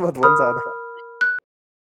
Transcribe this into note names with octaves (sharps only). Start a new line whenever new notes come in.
A#4 B5 D#6 F6
F#6